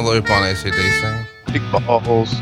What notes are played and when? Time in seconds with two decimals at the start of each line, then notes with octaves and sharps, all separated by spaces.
0.25 A#4
0.71 A4